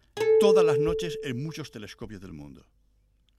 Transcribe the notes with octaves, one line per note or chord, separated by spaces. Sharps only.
G#4 A4